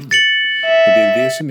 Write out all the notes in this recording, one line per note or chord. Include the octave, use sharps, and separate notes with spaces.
A6 C#7 F#7
E5